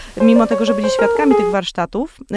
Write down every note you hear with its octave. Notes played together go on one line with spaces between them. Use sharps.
C5
D5
C#5
C#5
C5
A#4
A4
G#4